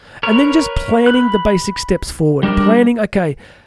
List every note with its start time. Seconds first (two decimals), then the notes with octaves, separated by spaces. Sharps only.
0.23 A#4 B4 C#5
1.06 B5 F#6
2.43 G3 D4 A#4 D5